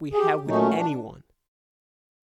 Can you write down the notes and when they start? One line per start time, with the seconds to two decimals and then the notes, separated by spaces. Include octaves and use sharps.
0.13 G#4
0.18 G4
0.48 A#2 F#3 A3 C#4 D#4
0.77 D4